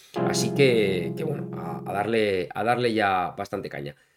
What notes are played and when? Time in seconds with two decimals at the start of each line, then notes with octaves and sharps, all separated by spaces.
0.16 C3 F3 G3 E4 F4 G#4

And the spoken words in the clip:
Así que, bueno, a, darle, a darle ya bastante caña.